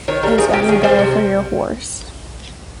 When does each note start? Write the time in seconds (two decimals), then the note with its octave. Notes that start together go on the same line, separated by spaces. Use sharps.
0.08 D#3 C#5
0.23 G3 A#4
0.38 C3 G#4
0.53 C#4 G4
0.69 D#3 G#4
0.83 G3 C5
0.99 C3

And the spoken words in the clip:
and it's going to be better for your horse.